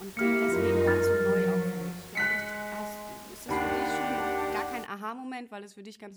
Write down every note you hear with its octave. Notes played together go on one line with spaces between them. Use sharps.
A#3 E4 G4 F6 C#7
F#2 D#4 F4 A#4
F6 A6
F3 F#3
G#3 F#6 B6 C#7
D#2 D4 G4 F#5 B5 C7